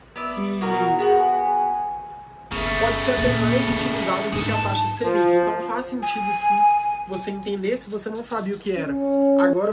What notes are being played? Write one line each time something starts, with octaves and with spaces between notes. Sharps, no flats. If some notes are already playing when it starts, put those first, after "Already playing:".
B3 D5 E5
B2 F#4 A#4
F#5
B3 F#4 G#4 F#5
G#5
G1 C#3 A3
A#2 A#3
E3 C#4
G#2 G#3 D4 A4
A5
F3
G#5
C#4